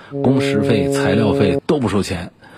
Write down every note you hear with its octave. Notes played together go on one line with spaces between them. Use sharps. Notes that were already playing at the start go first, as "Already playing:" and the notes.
C#3